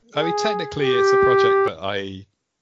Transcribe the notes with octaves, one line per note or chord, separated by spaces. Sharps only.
G#4
G4